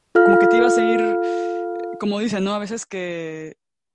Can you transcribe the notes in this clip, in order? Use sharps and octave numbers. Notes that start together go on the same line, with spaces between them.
F4 A4 F5 F6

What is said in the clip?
como que te iba a seguir, como dicen, ¿no? A veces que,